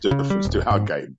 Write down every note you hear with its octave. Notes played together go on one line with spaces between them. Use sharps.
C#3
G3
D#1
G#2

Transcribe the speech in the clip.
difference to our game.